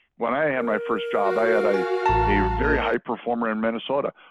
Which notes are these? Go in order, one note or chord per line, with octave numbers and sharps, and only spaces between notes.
A#4
F#4 F5
G#5
A1 A5 A#5
A#3 A#4 D#5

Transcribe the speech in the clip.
when I had my first job, I had a, a very high performer in Minnesota.